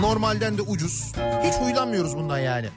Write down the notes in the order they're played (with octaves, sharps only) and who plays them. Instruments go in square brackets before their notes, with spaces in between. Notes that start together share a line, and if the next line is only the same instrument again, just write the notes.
[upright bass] A2 C#3
[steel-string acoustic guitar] A#2 F4 G#5 [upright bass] C4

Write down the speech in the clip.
Normalden de ucuz. Hiç huylanmıyoruz bundan yani.